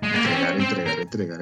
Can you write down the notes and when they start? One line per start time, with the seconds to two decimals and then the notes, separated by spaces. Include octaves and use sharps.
0.03 G#3
0.14 A#3
0.24 C4
0.34 C#4
0.60 C4
0.86 A#4